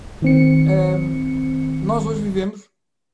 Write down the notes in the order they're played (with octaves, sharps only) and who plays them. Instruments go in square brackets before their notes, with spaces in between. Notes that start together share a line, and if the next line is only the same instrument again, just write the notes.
[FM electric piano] D#3 C4 C#7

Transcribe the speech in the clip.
É? Um, nós hoje vivemos